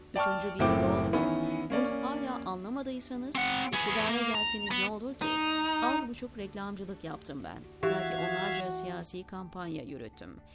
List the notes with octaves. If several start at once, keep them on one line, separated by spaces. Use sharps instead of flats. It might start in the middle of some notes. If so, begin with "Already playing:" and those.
D5 G5 A5 C#6 F6
F#1 A2 A3 C4 G5 D6
D#3 E3 B3 C#4
A#3 C#4 D5
C4 F#5
B3 G#4
A#3
A#5
B3
D#4
E3 F#4 G4 E5 F5 G#6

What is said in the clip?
Üçüncü bir yol yok. Bunu hala anlamadıysanız iktidara gelseniz ne olur ki? Az buçuk reklamcılık yaptım ben. Belki onlarca siyasi kampanya yürüttüm.